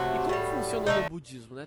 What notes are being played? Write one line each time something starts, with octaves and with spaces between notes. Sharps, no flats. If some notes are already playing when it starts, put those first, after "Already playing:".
Already playing: C3 F#3 A3 F#4
A2 G3
D3 F#3 A3 D#4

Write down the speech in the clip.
E como funciona no budismo, né?